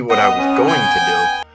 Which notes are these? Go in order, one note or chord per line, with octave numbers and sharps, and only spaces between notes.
B3 D#5 D#6
C#4
G5 G#5 G6